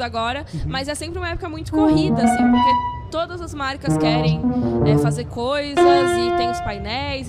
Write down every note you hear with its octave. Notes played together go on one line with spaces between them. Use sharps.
D#4
D#3
A#3
F#5
B3
B5
D#3
B3
A#2
D3
F4